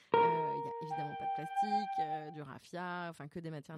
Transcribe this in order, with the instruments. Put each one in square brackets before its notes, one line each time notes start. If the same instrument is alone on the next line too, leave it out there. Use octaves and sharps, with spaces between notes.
[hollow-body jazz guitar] A#4
[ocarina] G5